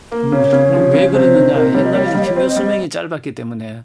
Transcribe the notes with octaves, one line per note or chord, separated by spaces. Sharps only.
A#3
C#3 C#5
C#3
F3
C#3
C3 C5
D#3
C3 A#4
G3 C#5
D#5
G3 C#5
F5
G3 D#5
C#5
C4 C5
D#5
G3
D#5